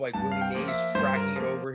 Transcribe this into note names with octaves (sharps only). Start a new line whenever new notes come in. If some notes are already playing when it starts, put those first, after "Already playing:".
G2 A5
F5
G5
F3 A#3
E5
G2 C5
A#4
F3 A#3 A#4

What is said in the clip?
like Willie Mays tracking it over